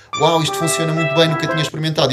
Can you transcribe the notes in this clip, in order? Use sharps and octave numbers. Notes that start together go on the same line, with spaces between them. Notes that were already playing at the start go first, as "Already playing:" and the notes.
D6
G4
E5
E5
E4
C5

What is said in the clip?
Uau, isto funciona muito bem, nunca tinha experimentado.